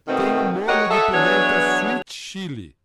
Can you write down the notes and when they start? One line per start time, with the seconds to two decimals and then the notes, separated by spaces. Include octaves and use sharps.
0.08 B2 D#3 A3 B3 C4
0.67 F#4 G4 A#4 C#5 D#5 F#5
0.90 G#4 A4 E5
1.13 E3 F#3 B3 D4 G#4 C#5